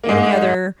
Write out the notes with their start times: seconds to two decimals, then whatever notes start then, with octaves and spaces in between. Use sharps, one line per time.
0.03 A#3
0.09 G#2 G#3